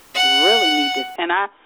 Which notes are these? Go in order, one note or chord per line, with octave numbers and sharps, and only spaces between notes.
F#5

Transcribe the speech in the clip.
really need this? And I